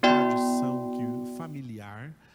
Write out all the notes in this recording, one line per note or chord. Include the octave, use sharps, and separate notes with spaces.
B3 E4 F#4 D5 G5 C6